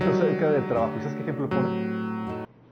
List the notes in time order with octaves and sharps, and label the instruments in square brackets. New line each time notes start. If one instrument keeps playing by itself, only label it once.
[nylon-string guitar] D#3 G3 D4 F#4 [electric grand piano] F#3
[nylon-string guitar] D3 A3 D4 G4
[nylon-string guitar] A2 A3 C4 G4 [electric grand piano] F#3
[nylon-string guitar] A2 A3 D#4 F#4